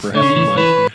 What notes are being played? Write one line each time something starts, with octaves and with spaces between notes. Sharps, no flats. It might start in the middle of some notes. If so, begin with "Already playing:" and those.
D3 C#5
C#3
D3
E3
E3 B4